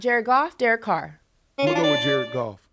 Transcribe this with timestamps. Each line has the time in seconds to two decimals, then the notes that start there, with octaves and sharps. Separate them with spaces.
1.59 C#4
1.67 F4
1.75 D4
1.83 D5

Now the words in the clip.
Jared Goff, Derek Carr. I'm gonna go with Jared Goff.